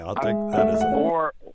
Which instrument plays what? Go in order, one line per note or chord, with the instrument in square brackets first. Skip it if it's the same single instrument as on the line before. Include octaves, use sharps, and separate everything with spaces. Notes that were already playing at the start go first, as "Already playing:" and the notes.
[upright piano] G#3 E5
F#5
A3 E5
E5
F#5
C#4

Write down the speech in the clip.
I'll take that as a. Or